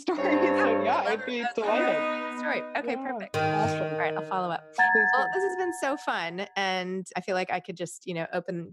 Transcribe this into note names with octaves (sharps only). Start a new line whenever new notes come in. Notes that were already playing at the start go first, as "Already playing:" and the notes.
G2 C4 C#5
B3 D#4
D#3
F#5 A#5 G#6 A6